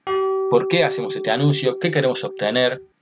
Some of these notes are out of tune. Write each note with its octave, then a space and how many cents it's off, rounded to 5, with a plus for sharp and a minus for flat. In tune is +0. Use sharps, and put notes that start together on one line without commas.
G4 -35